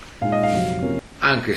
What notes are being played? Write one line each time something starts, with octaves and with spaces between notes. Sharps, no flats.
A#2 G#3 D#4 F5
D#5
F5
F2 C3 F#3
C3 F3 A#3 C#4